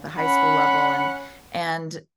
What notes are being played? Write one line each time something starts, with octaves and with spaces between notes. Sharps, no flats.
C#4 F#5 B5